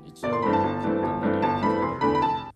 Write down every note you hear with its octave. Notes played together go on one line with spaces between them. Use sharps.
G1 D5
C6
G2 E3 A3 C4 B5
A5
G1
G2 E3 A3 C4
G1
G2 E3 A3 C4
G1 A5
G2 E3 A3 C4 B5
F1 C6
E2 D3 A3 B5
B5
F1 A5